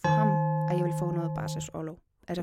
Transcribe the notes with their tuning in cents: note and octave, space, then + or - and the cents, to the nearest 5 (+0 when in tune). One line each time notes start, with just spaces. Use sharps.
D#3 +0 C5 +10 A5 -45